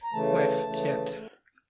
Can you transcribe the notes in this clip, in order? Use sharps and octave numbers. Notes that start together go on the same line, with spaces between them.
A#5
C#3 E3 A3 A5
C#3 E3 A3
A3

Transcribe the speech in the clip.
Bref, j'ai hâte.